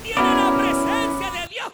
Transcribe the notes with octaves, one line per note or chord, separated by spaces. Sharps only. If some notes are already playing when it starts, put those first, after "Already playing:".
B3 C#4 E4 F#4 A#4 D5 B5 D6